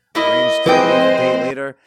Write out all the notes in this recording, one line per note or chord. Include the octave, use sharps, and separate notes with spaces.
A#3 E4 A#4 D#5
F3 C4 E4 G#4 B4 C5 D#5 G5